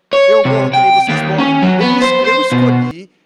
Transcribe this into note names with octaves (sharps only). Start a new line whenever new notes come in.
C#5
C3
G5
D#2
C#4
F#3
B3
C5
C5
B2